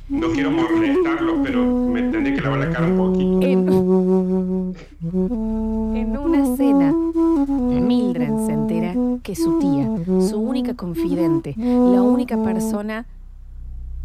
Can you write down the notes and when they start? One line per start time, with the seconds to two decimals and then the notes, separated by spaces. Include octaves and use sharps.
0.10 C#4
0.18 E4
0.35 C#4
0.53 E4
0.69 E4
0.86 C#4
0.95 F#4
1.02 E4
1.19 E4
1.36 C#4
1.47 C#4
1.53 B3
2.12 E4
2.20 C#4
2.38 E3
2.43 C#3
2.65 E3
2.77 E3
2.88 F#3
5.01 E3
5.12 F#3
5.29 B3
5.34 A3
6.24 E4
6.35 C#4
6.46 B3
6.57 C#4
6.91 E4
7.14 E4
7.36 C#4
7.47 C#4
7.58 B3
8.16 B3
8.26 A3
8.93 B3
9.38 E4
9.60 C#4
9.83 A3
9.97 E3
10.06 F#3
10.28 A3
10.50 B3
10.96 E4
11.09 C#4
11.17 E4
11.56 A3
11.62 B3
12.30 A3